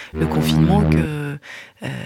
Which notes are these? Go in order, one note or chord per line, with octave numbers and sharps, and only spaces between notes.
D#2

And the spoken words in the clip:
le confinement que